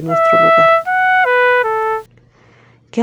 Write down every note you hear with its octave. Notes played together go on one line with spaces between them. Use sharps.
E5
F#5
B4
A4